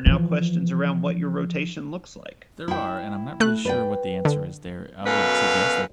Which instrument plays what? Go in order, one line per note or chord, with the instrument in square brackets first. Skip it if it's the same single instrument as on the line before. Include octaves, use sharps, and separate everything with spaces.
[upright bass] E3 F3
[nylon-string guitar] E4 G5
[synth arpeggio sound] A3 F#6
[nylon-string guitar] B4 D5 G5
[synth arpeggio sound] D3
[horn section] F#2 B2 A4 B4 F5